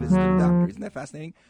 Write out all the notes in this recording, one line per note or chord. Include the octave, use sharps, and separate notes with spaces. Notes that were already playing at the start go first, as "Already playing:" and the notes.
Already playing: D#2 D#3 A#3 G#4
F#3
F3